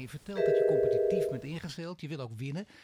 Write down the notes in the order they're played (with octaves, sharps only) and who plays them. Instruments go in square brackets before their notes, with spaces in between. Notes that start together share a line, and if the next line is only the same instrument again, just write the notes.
[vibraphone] G4 G#4 A#4 B4 D#5 E5